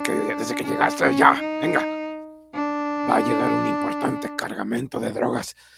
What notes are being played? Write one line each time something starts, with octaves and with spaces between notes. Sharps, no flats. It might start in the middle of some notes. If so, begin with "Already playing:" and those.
Already playing: D4
D4
C#4
D#4
D4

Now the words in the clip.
que, desde que llegaste ya. Venga. Va a llegar un importante cargamento de drogas